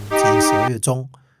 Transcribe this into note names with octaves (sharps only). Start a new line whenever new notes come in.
D#4 G4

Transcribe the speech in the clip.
接近十二月中，